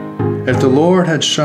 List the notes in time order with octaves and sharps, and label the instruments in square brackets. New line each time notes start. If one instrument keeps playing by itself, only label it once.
[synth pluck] G#2 D#3 C4 F4 G#4
G#2 D#3 C4 F4 G#4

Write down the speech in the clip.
If the Lord had